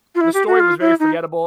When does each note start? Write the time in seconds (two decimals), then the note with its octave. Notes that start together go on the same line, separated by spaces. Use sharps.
0.15 F4
0.21 E4
0.34 G4
0.47 F#4
0.60 F4
0.80 E4
1.00 D#4